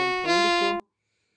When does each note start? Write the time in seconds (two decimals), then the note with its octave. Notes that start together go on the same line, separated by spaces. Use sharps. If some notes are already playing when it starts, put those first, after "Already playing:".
Already playing: F#4
0.27 F4